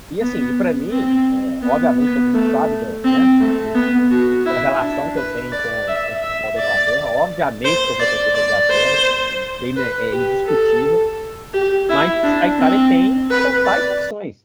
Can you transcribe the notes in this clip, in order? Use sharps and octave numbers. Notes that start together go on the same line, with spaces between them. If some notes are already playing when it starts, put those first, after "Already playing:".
B3
C4
B3
B3
A3
C4
A3
B3
F#4
E4
D4
B4
D5
E5
E5
D5
C5
D5
D5
C5
B4
G4
A4
G4
E4
D4
C4
B4
D5